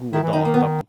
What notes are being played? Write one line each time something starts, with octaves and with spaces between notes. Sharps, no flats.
D#3 E4
E3
D#3 D#4
A#3
B3